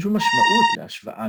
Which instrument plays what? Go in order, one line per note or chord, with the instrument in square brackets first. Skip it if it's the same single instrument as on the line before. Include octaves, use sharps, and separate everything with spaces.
[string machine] A#5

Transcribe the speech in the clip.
שום משמעות להשוואה